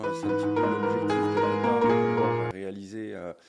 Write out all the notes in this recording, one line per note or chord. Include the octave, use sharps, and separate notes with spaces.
E3 B4
G#2
B4
G#2
A#4
G#3
E3 A#4
G#2
G#4
G#2
A#4
G#3
A#3 A#4
A#2 A#4
G#4
A#3
A#4
A#2